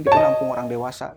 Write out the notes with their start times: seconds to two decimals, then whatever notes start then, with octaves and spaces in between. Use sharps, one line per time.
0.07 C#5
0.12 A5
0.17 D#5